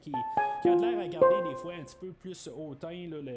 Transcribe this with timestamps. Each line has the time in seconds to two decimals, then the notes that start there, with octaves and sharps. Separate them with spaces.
0.14 A5
0.37 G#5
0.65 F4
1.22 C5